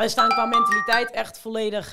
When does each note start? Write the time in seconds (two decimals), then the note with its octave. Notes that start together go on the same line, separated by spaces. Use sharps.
0.19 E6
0.31 G5
0.54 D6
0.72 A#6
0.93 G6